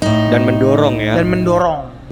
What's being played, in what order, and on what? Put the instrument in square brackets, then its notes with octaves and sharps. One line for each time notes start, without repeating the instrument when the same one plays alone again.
[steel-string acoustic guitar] A2 D#4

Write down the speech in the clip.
Dan mendorong ya. dan mendorong.